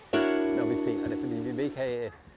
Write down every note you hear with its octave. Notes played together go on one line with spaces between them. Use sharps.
D4 E4 F#4 A#4 C#5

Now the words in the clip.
når vi finder det, fordi vi vil ikke have,